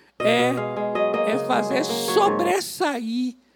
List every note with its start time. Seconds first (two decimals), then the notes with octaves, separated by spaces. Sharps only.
0.20 B2 D#5
0.39 B2
0.57 G#3 F5
0.76 G#3
0.95 F#3 D#5
1.13 A#3 D#5
1.32 C#3
1.52 G#3
1.71 F#3
1.89 A#3
2.08 F#3 C#5
2.27 G#2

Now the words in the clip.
é, é fazer sobressair